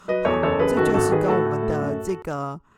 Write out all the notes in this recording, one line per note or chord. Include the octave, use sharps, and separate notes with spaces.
F#3 B4 D#5
E2 A4 C#5
F#1 A4 C#5
F#1 G#4 B4
D#3 F#4 A4
G#1 F#4 A4
D#3 G#4 B4
A2 F#4 A4
A2
A3
F#2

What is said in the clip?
好，这就是跟我们的这个